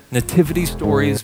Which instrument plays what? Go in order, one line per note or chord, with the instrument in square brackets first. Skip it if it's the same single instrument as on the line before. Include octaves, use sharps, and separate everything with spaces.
[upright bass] F4
E1
[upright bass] C#2 [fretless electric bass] G#2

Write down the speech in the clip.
nativity stories